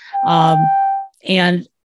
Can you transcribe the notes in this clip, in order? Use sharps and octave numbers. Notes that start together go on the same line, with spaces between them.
G5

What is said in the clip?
Um, and